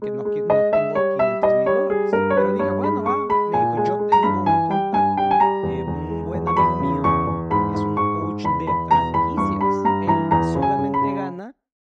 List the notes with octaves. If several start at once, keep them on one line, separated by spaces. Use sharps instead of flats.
G#3
G#3
G#3 D#5
G#3 E5
G3 C#5
G3 E5
G3 D#5
G3 C#5
G3 G#4
G2 A#4
C#5
G3 B4
G2 C#5
G#3 B5
G#3 C#6
G#3 B5
A#2 G#5
G#3 G#5
G#3
A#5
G2 B5
E3 G#5
G3 G5
G2 G#5
G3 G5
G#5
G3 A#5
E2
E2
G#3
E2
C#6
E2 B5
C#3
E2 C#6
E2
G#2 B5
G#2
G#2 C#6
G#2
E2 B5
E2 B5
E2 A#5
E2 B5
G2 C#6
G3 B5
G2 A#5
E3 A#5
E2 A#5
C#3
G#5
C#3
B5
C#3